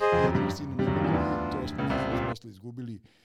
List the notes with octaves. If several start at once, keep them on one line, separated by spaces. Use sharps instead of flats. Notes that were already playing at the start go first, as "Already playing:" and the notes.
Already playing: G#4 C5 D#5
F2 F3
F#2 F#3
G2 G3
G2 G3
F#2 F#3
D#2 D#3
E2 E3
D2 D3 B3 D4 F4
C#2 C#3
C2 C3
A#2